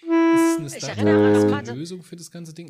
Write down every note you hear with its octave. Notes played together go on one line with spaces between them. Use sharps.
E4
G#2